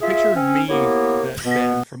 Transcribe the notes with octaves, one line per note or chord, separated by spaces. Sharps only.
F4 G#4 E5
C4 C#4
A#3 B3 E4 G4 C#5
B2 B3